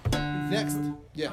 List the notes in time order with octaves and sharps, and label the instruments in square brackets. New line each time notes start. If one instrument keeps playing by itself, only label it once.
[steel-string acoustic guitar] D3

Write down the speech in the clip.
If Next. Yeah.